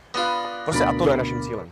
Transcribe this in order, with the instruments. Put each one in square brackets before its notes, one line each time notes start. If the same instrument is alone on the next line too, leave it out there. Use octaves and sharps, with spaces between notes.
[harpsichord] B3 F4 [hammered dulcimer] B4 D5 D#5
[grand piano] D2 B2 D3 [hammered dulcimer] A#4 D5 B5